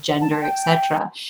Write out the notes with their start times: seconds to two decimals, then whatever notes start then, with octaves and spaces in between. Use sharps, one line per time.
0.21 A5
0.42 G5
0.62 G5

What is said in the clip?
gender, etc.